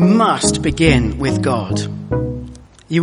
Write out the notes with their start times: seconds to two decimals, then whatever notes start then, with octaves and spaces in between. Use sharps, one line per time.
0.01 F#3 D#4 G#4 D#5
0.43 D#2 C#3 G#3 D#4 G#4
0.86 C#2 C#3 B3
1.27 G#2 F#3 D#4
1.70 G#2 D#3 G#3
2.11 C#2 B2 B3 D#4 B4